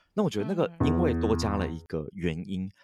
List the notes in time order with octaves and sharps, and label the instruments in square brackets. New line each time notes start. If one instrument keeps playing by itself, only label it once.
[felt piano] E2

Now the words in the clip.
那我觉得那个嗯因为多加了一个原因，